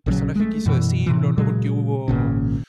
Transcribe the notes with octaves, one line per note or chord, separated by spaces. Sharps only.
A#1 C#3 F#3
G#3 A3
F#2 B2 E3
A2 C3 E3
A#2 C#3 F#3 G#3
G#1 A#2 C#3